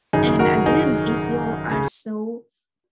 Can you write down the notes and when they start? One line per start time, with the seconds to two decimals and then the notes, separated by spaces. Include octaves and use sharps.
0.13 G#1 F#2 C#3 D#4 G#4
0.39 F#4 A#4
0.66 D#4 G#4
1.71 C#3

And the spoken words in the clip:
And again, if you are so